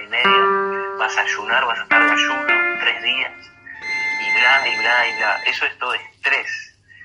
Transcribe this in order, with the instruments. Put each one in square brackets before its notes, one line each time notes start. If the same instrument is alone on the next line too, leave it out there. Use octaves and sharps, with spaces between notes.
[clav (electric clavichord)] G3
D4
F4
[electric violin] A5 C7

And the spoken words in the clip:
y media, vas a ayunar, vas a estar de ayuno tres días, y bla, y bla, y bla. Eso es todo estrés.